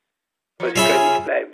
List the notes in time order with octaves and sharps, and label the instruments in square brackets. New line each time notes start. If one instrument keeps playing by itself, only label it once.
[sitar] F3
[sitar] C3 C#4 G#4 [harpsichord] F4 E5 B5